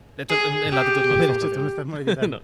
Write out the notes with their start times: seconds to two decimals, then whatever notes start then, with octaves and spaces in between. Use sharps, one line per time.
0.30 G#4
0.72 G4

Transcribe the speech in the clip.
De hecho, en, en Latitud no lo de estamos hecho, tú no estás monetizando.